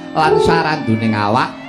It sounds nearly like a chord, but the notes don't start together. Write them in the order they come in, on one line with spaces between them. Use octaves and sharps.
F#4 G#4 A4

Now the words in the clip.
lan saranduning awak.